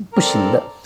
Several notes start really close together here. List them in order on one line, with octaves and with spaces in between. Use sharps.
A#4 C4 D5 A4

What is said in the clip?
不行的。